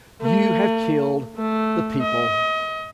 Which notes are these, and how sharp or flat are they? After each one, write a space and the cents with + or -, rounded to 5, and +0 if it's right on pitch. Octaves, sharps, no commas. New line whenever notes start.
A3 +45
A3 -5
D#5 +30